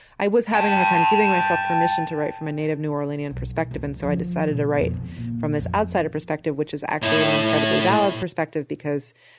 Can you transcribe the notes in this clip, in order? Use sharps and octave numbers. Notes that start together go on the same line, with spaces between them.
G5 A5
B1
C#2
F3
B2
F2
C#2
A#2
F2
A2 E4